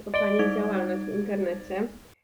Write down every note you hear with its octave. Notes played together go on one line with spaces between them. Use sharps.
D5 D#5 D7 G7
G3 D#4 G#6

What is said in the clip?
o Pani działalność w internecie.